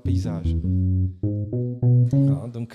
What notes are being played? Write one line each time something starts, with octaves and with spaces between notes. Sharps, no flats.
F#2
E2
E2
F#2
G#2
B2
B2
C#3